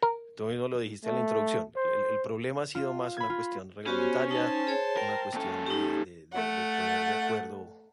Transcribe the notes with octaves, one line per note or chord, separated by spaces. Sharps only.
A#4
A3
C5
F4
B5 G#6
F4
B3 C#4 F#4 G4 C5
D#4 C5 A5
G#4 C#5
A#4 G5
A#2 C#4 A4
D#4 G4
A3 F#5